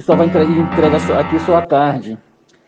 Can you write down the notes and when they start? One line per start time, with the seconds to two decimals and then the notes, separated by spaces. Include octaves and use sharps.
0.12 F#2
0.36 F2
0.59 F2
0.72 E2
0.83 F2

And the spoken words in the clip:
só vai entregar, entrega aqui só à tarde.